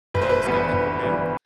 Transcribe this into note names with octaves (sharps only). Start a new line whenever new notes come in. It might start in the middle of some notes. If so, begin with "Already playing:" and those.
G1 B4
C5
B4
G2 E3 G3 B3
G1
G2 E3 G3 B3